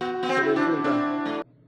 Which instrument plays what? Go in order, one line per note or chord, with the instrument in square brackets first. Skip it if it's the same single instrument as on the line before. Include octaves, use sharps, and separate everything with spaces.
[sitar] B3 [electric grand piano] F#4
[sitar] B3
C4
[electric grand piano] E4
[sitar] D4
[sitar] C4 [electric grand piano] D4
[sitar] A3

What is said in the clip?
sadeessituun kana